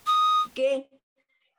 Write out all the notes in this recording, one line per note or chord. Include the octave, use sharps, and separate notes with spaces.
D#6